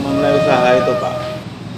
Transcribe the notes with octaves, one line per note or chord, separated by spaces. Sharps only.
D#5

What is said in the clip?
memulai usaha itu Pak?